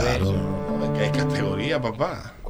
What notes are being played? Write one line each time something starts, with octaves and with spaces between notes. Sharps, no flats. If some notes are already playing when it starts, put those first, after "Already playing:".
D3 G3
A3
C4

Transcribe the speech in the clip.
Claro, no, no, es que hay categoría, papá.